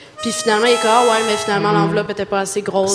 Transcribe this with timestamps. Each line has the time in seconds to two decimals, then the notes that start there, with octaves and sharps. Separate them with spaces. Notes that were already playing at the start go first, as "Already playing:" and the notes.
0.18 D#5
0.65 G#4 A4 E5
1.51 E3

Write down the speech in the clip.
Puis finalement, il est comme, ah ouais, mais finalement, l'enveloppe était pas assez grosse.